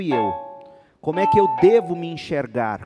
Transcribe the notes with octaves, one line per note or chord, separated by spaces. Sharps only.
F4 C#5 G#5 A5
D4 A4
F#3 F#5 G5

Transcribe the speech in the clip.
e eu. Como é que eu devo me enxergar?